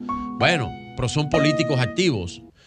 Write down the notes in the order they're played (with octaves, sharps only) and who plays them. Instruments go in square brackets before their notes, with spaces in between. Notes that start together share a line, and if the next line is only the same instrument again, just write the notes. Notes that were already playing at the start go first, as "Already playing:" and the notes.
Already playing: [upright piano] C#2 B2
[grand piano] C#6
F#5
[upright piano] E3 A#3 [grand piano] D#5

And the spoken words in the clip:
Bueno, pero son políticos activos.